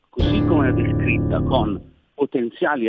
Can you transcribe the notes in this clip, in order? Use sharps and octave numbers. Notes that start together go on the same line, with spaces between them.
D1 F2 A2 D4